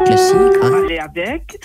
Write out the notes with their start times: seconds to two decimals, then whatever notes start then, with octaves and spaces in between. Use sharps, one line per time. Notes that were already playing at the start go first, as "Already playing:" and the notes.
Already playing: F#4
0.29 G4